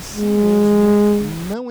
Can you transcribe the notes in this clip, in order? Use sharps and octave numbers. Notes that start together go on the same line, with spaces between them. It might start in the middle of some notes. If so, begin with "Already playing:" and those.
G#3